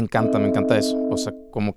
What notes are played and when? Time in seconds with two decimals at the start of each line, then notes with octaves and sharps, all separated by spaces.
0.15 C4 D#4 A4 D#5 E5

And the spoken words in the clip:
encanta, me encanta eso. O sea, como